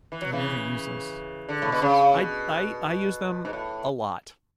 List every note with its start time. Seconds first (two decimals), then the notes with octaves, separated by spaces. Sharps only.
0.12 E3
0.22 F#3
0.32 C#3 E3
1.49 D3
1.62 A2
1.72 B2
1.82 C#3
2.17 B2
3.45 G#2
3.53 A2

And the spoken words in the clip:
I never use those cases. I I I use them a lot.